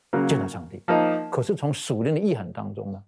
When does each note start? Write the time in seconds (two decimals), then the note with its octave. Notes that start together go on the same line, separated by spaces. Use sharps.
0.13 C#3 F#3 A#3
0.88 F3 A#3 D#4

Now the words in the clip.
见到上帝，可是从属灵的意涵当中呢，